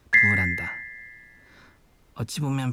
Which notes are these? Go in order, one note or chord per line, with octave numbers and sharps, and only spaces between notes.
G#6 A6 B6 C7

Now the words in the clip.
부부란다. 어찌 보면